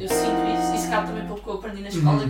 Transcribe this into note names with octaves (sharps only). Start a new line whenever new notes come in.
F3 C4 D#4 E4 A#4 F#5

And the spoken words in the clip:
Eu sinto isso, e se calhar também pelo que eu aprendi na escola, Uhum.